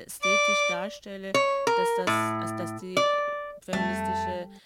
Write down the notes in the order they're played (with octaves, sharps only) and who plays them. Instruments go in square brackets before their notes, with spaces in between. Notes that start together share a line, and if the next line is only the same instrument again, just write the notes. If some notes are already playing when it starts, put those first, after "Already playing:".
[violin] D5 [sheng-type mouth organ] D6
[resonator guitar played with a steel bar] C#5
A#4
A2
D5
[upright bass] F2 [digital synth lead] G3 [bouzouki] A3